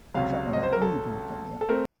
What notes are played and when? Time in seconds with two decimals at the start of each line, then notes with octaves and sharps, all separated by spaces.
0.14 C#2 C3 F#3 F5
0.53 D#5
0.63 C5
0.73 A#4
0.82 A4
1.61 A4
1.69 A3 C4 A#4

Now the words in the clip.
上涨的力度怎么样，